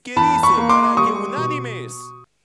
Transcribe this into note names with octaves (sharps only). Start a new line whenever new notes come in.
E2 A5 B5
B5 C#6
A#3
C6 D6
G3 C#6 D#6
B2